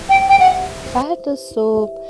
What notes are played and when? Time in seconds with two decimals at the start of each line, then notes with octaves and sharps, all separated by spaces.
0.09 G5
0.29 G5
0.39 F#5